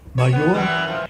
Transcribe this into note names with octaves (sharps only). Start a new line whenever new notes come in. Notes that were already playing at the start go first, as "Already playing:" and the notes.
C#5
B3
F#2 E3 G3
F3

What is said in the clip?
Major,